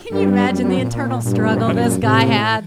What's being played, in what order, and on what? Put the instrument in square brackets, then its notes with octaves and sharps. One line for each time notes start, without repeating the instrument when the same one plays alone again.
[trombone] G2 [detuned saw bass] G3
[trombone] F#2 [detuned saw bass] G3
[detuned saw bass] G3
F#3
A#2
[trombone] G2 [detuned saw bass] A#2
[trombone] F#2
[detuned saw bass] A2 [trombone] C3